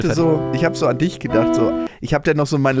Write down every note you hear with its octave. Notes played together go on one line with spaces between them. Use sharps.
C3 E4
B3 E4